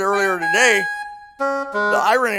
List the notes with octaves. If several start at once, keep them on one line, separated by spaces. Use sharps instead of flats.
G5
G#5
C#4
G#3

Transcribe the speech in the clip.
earlier today, the irony